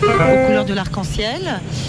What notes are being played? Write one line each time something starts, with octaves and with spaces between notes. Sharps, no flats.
G#4
A#3
G4
E3
C4